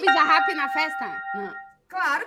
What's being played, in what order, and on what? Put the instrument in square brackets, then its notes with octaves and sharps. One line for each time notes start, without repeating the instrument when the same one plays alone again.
[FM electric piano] G5 F6 A#6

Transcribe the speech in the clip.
Bizarrap na festa? Não. Claro